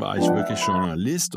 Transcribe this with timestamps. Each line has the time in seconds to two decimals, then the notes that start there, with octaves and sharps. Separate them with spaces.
0.16 F3 G#3 B3 D4 G5
0.27 F#5
0.39 E5
0.50 C5
0.61 B4